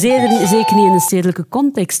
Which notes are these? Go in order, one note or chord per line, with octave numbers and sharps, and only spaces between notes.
G#5
F#5
G5
B4
A5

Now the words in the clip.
Zeker, zeker niet in een stedelijke context.